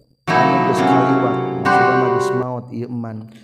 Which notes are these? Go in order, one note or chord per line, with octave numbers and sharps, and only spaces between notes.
F#3 A3 A#3 D#4 E4
C3 F#3 C#4
G3 F#4 G4 C5